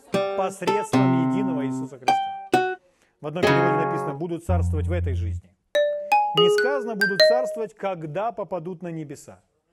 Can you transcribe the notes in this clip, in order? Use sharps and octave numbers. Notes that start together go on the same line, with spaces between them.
G3
A4
C3
G5
F#4
C#3 F#3 G#4 D#5 G#5
F2
D5
G#5
G#4
F#6
G6
D#5